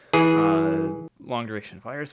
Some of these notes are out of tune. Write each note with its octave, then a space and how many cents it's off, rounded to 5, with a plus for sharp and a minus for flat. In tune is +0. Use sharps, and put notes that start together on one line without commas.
E3 -15 G#4 +0